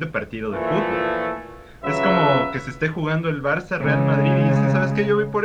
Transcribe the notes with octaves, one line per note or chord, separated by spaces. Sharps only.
A#2 E3 F3 A3
C#3 F#3 F4 B4 E5
C#3 G#3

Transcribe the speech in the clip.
de partido de fútbol. Es como que se esté jugando el Barça Real Madrid y dicen, ¿sabes qué? Yo voy por